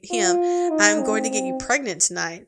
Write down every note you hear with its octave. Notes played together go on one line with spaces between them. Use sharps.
F4
D#4
C4
C4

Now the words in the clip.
Him, I'm going to get you pregnant tonight.